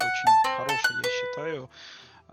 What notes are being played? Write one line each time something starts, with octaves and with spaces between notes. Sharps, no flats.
F#5
A5
C4
A4
F#6
B4